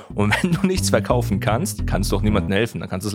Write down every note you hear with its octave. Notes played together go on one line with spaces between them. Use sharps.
B1
G3
G2
A#1
B2
G#2
E1
E2